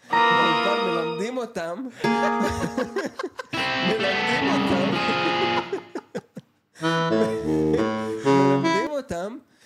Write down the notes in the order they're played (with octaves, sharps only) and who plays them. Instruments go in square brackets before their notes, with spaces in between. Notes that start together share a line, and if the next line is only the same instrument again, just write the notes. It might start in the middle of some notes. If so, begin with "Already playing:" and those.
[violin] A#3 [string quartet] E4 F4 B4 [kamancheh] A#4 D#6 [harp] A#5 A#6
[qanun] A#3 G#4
[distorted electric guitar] C4 E4
A3 B3
C2 C#3
F3 G#4
[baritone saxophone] E3
A2
D#2
A2
C#3
E4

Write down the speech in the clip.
באולפן מלמדים אותם, מלמדים אותם, מלמדים אותם